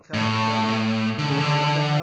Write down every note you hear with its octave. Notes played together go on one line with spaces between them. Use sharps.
A2
D3
C#3
D3